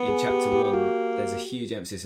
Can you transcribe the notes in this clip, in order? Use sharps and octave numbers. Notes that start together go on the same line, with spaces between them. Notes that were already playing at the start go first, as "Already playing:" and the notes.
Already playing: B3
G#4
G4
G4
B3
A#3 F#4